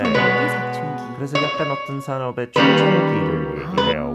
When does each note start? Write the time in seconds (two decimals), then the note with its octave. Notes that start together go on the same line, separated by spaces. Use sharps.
0.05 C#5
0.14 B2 G#3 B3 B4
1.35 C#5
2.56 D#3 G3 A#3 C#4 B4
3.77 B4